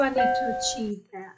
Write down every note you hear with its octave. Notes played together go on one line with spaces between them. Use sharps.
C5 F#5 G6